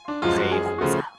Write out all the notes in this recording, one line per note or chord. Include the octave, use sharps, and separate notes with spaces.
D4
F#2 F3 G#3 F4
F#4
G#4
G#4
C#3 F3 A3 F#4